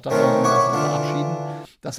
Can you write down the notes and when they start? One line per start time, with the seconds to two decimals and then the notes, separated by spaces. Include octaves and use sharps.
0.10 B2 D#3 A3 C4 C#4 A#4
0.44 E4 F#4 C#5 F#5 C#6 D6
0.73 D3 E3 D4 F4